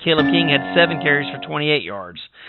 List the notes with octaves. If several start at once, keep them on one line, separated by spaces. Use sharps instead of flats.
F#2 C#4 F5 A6